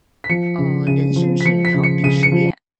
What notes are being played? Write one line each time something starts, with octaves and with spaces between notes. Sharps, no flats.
B6
F3 C#7
C#3
C#3 D#7
F3
B6
F3 C#7
B6
C#3
C#7
C#3 D#7
C#7
F3